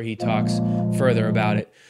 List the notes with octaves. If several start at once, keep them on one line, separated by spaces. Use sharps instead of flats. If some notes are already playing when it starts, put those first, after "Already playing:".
A#2 F3 G#3 A#3